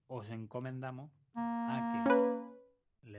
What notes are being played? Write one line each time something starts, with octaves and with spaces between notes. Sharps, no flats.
A#3
C#4 B4